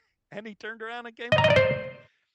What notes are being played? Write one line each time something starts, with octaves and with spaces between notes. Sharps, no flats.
D#5
A#5
D#5
D5
C5